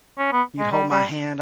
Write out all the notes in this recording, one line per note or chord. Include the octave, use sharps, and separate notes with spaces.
C#4
B3
G#3
G3
G3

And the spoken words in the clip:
You'd hold my hand.